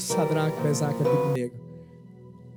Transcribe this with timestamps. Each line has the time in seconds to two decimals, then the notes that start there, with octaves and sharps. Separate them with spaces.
0.09 G#2 E3 G3 A#4
0.57 A#2 F3
1.04 F2 C#3 F#3 B4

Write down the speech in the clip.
de Sadraque, Mesaque e Abednego.